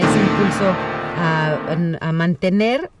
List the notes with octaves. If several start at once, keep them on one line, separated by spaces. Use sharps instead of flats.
D#2 A#2 D3 D#3 A3 C4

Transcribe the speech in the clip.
ese impulso a, a, mantener